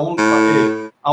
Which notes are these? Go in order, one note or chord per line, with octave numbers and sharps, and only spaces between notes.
A2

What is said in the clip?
un, eh, a